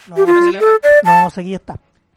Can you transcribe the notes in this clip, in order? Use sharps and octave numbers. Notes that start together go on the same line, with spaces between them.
G4
F4
A4
D5
A5